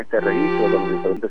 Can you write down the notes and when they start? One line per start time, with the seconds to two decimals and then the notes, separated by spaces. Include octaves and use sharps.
0.18 F3 G4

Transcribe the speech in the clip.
este registro de los diferentes